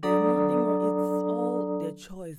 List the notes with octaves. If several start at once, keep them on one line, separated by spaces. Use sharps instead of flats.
F#3 D4 A4 D5 A#5 D#6